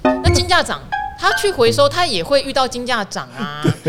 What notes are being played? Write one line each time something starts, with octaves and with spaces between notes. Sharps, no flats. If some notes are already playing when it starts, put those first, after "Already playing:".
C4 F#4 D#5 A5
E2 G2 F4 C#7
G5 G#5 G#6
F5 A5 F#6 G6
A2